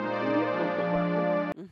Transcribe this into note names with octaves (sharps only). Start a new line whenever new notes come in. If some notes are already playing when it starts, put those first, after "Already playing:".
Already playing: A#2 G#3 D#4 C5
D5
F3 G#3 D4